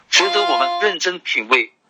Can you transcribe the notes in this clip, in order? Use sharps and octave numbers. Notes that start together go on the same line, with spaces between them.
F4 F5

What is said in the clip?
值得我们认真品味。